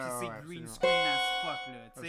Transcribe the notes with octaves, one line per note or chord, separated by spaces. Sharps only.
C5 F#5 C#6